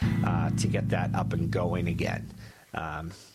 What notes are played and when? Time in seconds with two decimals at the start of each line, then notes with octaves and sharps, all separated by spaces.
0.01 B1 A2 C#3 E3